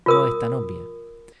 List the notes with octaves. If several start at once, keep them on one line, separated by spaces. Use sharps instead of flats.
F4 A#4 D#6